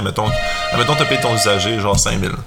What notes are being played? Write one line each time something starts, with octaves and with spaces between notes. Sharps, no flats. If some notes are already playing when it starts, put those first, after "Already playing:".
D#5 F5